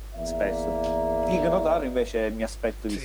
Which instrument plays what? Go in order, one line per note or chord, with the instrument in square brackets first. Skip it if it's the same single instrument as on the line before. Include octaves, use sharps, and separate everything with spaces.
[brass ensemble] E2 A#3 D5 E5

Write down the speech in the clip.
spesso. Ig Notaro invece mi aspetto di sì.